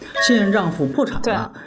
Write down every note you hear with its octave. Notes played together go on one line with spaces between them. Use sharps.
C#5 E5 C#6 G#6 A#6